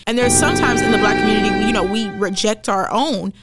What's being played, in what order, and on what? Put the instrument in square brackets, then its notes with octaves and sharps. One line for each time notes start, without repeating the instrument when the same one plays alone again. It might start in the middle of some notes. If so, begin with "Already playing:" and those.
[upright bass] F#1 [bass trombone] B1 [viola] G4 [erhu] G5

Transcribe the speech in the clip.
And there's sometimes in the black community, we, you know, we reject our own.